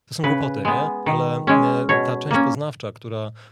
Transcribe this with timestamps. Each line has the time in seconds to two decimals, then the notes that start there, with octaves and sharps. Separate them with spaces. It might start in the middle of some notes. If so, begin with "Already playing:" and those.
0.24 C#3 B4
0.65 G#3 B3
1.06 D#3
1.47 G#3 C#4
1.89 B2 C#5
2.31 A#3 C#4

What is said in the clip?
To są głupoty, nie? Ale e, ta część poznawcza, która